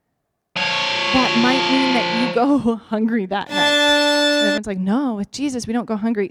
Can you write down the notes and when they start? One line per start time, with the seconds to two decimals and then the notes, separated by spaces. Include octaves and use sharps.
0.57 F3 C#5
3.50 D4 A5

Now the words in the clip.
That might mean that you go hungry that night. And everyone's like, no, with Jesus, we don't go hungry.